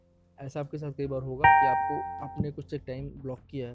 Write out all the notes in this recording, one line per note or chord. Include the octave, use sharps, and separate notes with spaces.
G5 A#5